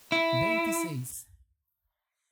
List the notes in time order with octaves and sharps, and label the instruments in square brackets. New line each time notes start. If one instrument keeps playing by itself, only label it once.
[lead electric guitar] E4